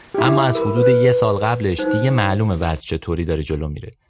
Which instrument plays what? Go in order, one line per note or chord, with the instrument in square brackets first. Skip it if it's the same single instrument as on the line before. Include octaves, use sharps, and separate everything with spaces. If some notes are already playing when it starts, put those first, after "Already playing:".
[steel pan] E4 G4
[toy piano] A#4 B5
B4
D#4 C5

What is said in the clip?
اما از حدود یه سال قبلش دیگه معلوم وضع چطوری داره جلو میره.